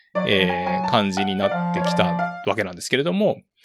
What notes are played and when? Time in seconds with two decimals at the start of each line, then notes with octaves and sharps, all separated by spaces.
0.15 F#3 D5
0.32 C#5
0.38 F3
0.49 G#5
0.61 F#3
0.66 G#5
0.84 A5
1.17 F#5
1.43 D5
1.51 F3 F5
1.77 C#5
1.85 D5
2.19 F5